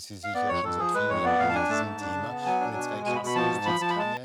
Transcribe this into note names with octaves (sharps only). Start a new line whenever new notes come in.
F5
B3 D5
F2 C#5
F2 A4
F3 G#4
G#3 B4
F2 C#5
B3 D5
F2 F5
A5
D4 G#5
A3 A5
G#2
D4
C#3
B3
F#3 G#5
D4
B2
G#3
B2 G#5
B5
B2
B5
F3 A5
G#2
F3 B5
F3 A5
B5
G#3 A5